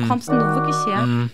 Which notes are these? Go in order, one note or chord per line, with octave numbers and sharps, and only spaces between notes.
D#3 F#4 D5 F#5